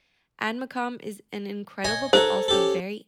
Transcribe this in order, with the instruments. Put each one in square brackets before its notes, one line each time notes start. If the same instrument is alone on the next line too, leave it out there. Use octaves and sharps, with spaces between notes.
[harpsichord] C#5 D#5 G#5
[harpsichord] A4 A#4 C#5 [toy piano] C5
[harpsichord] C#4 G4 A4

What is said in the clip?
ADMACOM is an incredible but also very